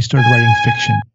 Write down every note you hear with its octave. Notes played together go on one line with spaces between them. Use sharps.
G#5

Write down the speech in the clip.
started writing fiction